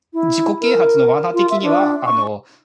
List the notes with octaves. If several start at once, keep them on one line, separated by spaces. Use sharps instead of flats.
E4
A#4
F4
E5
D4
C#6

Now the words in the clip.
自己啓発の罠的には、あの、